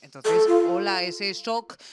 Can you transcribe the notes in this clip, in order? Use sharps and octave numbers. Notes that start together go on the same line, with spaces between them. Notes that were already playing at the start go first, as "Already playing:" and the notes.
A4
F4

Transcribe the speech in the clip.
Entonces, hola, ese shock,